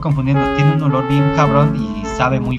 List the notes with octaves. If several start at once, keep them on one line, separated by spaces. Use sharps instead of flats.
C#4 G#4
A4
C#4
A3
A4
G#3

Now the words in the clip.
confundiendo. Tiene un olor bien cabrón y sabe muy